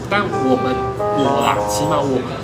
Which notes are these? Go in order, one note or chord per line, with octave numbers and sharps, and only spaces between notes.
G4
G4
G#3
C#3
G#2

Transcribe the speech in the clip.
但我们我啦，起码我